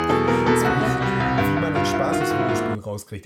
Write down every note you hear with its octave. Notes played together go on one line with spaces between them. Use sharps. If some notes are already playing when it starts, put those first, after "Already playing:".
Already playing: E2 G#4
B2 A4
B2 A#4
B2 A4
C2 F#4
C2
G3
C2
G2
G2
G2 F4
G2 E4
D#3 F4
F#4
G#2 F4
E4
A#3 F4